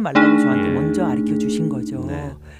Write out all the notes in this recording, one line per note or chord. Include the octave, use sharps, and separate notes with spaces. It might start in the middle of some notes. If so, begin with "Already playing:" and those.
A3 D4 D#4 G#4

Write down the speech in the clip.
말라고 저한테 예. 먼저 아르켜 주신 거죠. 네, 네.